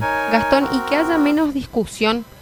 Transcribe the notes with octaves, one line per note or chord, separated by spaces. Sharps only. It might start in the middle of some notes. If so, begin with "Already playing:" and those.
Already playing: D#4 A#4 C#5 G#5
C4 F#4 A#4